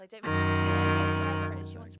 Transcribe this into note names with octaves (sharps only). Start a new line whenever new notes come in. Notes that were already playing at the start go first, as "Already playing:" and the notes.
F#2 D#3